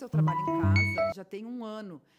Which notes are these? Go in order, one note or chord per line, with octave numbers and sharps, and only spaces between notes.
D#3
B5
E4
G2
C#7
E5